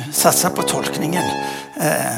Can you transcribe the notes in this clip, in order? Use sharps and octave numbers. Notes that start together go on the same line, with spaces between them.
C#2
B4
G#5 A5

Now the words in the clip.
satse på tolkningen eh,